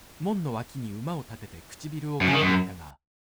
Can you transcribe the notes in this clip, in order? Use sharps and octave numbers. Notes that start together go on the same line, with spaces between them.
F#2
C#3
D#3
F#2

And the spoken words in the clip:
門の脇に馬を立てて唇を噛んでいたが、